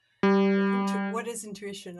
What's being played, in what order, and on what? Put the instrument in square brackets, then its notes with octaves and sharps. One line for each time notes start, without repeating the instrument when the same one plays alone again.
[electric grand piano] G3